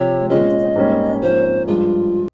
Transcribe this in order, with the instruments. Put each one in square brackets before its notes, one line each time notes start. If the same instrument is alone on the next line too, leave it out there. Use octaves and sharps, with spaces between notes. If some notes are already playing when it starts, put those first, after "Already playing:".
Already playing: [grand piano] C3 F3 C4 G4 [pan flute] C#5
[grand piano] A#2 G#3 C#4 F4 [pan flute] D#5
[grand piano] G#2 G3 A#3 C#4
[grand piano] G#2 F3 A#3 C#4 [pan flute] C5
[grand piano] G2 F3 G#3 [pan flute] F4